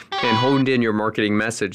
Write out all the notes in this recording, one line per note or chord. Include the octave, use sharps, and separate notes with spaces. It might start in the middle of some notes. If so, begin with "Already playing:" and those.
G4
C#5
B4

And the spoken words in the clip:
and honed in your marketing message.